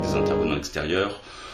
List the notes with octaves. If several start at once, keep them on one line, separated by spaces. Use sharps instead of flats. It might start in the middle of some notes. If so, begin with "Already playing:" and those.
Already playing: G1 G2 D#3
G#4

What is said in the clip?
des intervenants extérieurs.